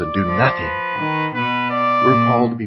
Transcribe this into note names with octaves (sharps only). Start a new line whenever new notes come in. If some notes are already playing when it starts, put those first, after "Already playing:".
Already playing: D5
F3
B4
D#3
B2 B4
D5
A#2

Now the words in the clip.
and do nothing. We're called to be